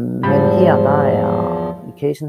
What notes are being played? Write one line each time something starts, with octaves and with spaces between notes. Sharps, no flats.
E2 G#2 F3 G3 B5